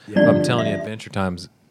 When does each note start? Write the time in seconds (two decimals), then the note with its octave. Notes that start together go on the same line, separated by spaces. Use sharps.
0.16 G2 D3 F3 D5
0.59 E5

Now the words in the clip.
Yeah. But I'm telling you, Adventure Time's